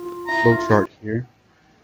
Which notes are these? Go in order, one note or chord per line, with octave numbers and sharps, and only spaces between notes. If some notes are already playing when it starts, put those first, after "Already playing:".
Already playing: F4
E4 A#5
F4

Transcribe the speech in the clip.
flow chart here